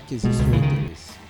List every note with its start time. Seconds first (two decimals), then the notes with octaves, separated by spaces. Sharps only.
0.23 B2 G#3
0.39 C#2
0.53 C#3 E3
0.62 D#3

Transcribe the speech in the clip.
que existe um interesse